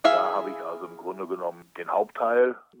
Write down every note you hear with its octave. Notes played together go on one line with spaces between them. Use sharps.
E3 G#4 E5 F5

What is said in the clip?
Da habe ich also im Grunde genommen den Hauptteil